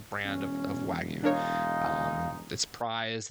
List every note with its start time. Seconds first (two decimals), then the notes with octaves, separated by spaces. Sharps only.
0.24 E1 C#4
1.23 G#3 D4 D#4 A#4 C#5 F5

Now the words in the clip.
brand of, of wagyu. Um, it's prized.